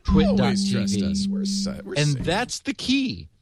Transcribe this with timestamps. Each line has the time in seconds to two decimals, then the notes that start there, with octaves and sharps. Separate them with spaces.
0.08 G3
2.20 D3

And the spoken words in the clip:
Always twit.tv. trust us. We're, we're and safe. that's the key.